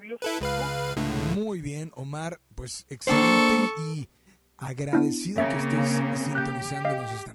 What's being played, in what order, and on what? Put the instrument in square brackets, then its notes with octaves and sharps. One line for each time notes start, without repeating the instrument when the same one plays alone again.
[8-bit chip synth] E4 A4 B4
C#2 B4 F5
C#2 A2 D3
[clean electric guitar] A#3 D4 C5 [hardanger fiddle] A4 C#6
[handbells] B3 D4 E4
[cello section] C#3 A#3 C4 [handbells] E5 C#6
[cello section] G4 [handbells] F#6 G6
[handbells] D#5 F5